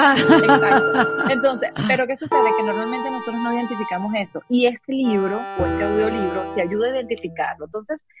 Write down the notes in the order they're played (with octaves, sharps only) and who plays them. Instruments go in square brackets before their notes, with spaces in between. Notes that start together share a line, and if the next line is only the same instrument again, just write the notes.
[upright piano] A1 D3 [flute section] F6
[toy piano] F4 [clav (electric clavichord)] A4 [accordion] G5 A#5 D6
[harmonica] G3
[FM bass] E2 [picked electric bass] E3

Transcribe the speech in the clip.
Exacto. Entonces, pero ¿qué sucede? Que normalmente nosotros no identificamos eso. Y este libro o este audiolibro te ayuda a identificarlo. Entonces,